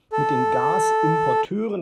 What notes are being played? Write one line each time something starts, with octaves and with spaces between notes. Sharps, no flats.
A4